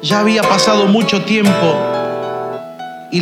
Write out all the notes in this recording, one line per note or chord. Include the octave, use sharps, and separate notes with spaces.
F3
D#3 D#4 F#4 C5
C#4
B2 G3 A3 E4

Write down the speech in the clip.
ya había pasado mucho tiempo y